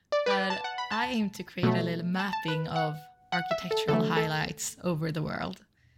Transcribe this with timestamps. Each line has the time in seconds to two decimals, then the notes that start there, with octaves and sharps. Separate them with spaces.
0.12 D5
0.26 B4
0.30 D5
0.50 A5
0.64 F#5
0.78 B5
0.92 A5
1.63 B2 F#3 A3
2.19 A5
2.33 A5
2.48 B4
2.76 F#5
3.32 F#5
3.51 E5
3.71 A4
3.88 D3 F#3 A3 A4
4.17 A4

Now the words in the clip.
but I aim to create a little mapping of architectural highlights over the world.